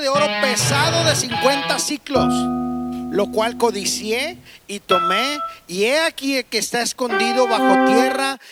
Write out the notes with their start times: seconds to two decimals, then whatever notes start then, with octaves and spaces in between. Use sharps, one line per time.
0.16 G#3
0.60 B2 D3
1.32 E4 G#5
2.16 D#2 B3 F4 E5 F#5 D#6
4.91 E5
7.09 G4
7.58 C4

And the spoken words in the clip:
de oro pesado de 50 ciclos lo cual codicié y tomé, y he aquí que está escondido bajo tierra